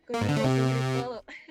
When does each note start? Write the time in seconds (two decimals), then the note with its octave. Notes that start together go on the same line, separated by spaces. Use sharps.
0.14 A#3
0.21 G#2
0.29 D3
0.36 A3
0.44 C3